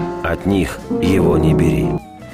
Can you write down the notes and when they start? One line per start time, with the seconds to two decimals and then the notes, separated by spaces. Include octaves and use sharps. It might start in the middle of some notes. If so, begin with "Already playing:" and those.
Already playing: F3
0.90 A#3
1.04 A3
1.18 F#3
1.32 D#3
1.46 F#3
1.63 F#3
1.82 F3